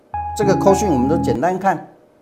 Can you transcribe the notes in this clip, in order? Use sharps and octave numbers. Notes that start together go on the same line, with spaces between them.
E2 G#5
C#3 E3 C#4 E4 G#5
F#5
E2 G#5
B2 G#3 C#4